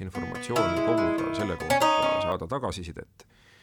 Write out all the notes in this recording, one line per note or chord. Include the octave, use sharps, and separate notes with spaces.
B3
B3
D#3 E4
G#3
G#3
D#3
B3
B3
C#4
C#4 D#4
C#4